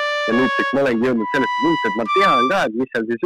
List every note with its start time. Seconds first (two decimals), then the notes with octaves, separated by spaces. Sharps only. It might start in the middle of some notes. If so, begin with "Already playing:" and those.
Already playing: D5
0.31 C#5
1.20 B5
2.07 D6